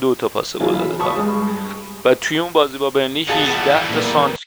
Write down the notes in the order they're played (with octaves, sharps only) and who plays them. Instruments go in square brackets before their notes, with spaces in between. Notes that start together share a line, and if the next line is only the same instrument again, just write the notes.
[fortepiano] E3 F#3 F4 G#4
F5 B5
A5 B5 C#6 D#6
G2 G#3
[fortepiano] A#1 G#4 A5 [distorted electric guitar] B3
[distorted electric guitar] E3 G3 [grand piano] F#5 G6
[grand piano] A#2 B3
A#4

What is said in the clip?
دو تا پاس گل داده فقط. و توی اون بازی با برنلی 18 تا سانتر